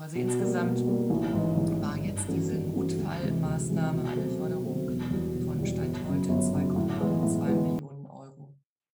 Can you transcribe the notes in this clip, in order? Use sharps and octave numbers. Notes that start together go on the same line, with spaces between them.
B2
G3 A#3
B2
G3 A#3
A1
G#2 E3
A1
G#2 E3
G2
E3 A3 C#4 F#4
G2
E3 A3 C#4 F#4
D2
C3 E3 G#3
D2
C3 E3 G#3
B2
F#3 A3 C4
B2
F#3 A3 C4
E1
E2 B2 G3
E1
E2 B2 G3
G1
F#2 C#3
G1
F#2 C#3
A2
E3 G#3 B3
A2
E3 G#3 B3